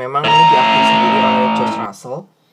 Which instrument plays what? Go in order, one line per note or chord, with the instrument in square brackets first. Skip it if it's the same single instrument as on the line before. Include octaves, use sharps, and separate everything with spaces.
[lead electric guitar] A2 A#5